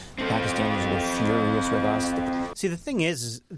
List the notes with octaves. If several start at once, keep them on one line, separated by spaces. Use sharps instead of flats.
C4 A4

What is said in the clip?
The Pakistanis were furious with us. The See, the thing is, is,